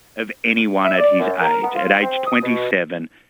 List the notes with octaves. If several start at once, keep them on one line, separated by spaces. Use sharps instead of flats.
E5
D5
F#2
A#4
B3
F4
C4
D#6
B2